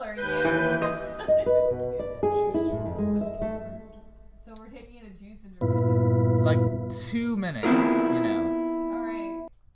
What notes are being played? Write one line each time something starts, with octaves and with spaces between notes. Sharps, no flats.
D#2 B4 G6
E3
D#5
D#5
B4
B2
D5
G#4
E4
A2
F2
G#3
E5
A3
G2 A#2 B3 E4 F4 B4
B3 C4 E4 F4 G#4 A#4